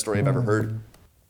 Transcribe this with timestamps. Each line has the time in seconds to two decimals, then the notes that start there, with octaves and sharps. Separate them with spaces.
0.15 G#2
0.22 C#3
0.29 C3
0.36 B2
0.44 A2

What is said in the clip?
story I've ever heard.